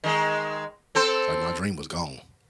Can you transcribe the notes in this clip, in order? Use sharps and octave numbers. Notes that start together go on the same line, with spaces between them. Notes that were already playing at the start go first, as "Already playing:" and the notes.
D#3 G#3
C4 A4 C5